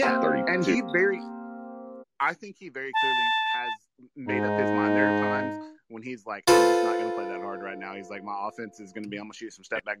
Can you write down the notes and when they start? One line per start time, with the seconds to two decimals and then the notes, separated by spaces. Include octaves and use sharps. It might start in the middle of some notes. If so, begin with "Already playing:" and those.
0.02 A#3 C4 G4
2.94 A5
4.28 G#2 D#4
6.48 F4 A4 B4 C5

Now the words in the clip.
Yeah. Thirty and he very I think he very clearly has made up his mind. There are times when he's like, I'm just not going to play that hard right now. He's like, my offense is going to be, I'm going to shoot some step back